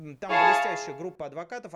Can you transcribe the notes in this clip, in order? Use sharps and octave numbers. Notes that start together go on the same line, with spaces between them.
E4 G#4 C#5 F5 A5